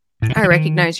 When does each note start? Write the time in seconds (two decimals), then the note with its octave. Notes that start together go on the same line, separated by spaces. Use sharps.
0.22 A2
0.29 B2
0.36 D#3
0.44 E3
0.51 D#3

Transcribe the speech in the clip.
I recognize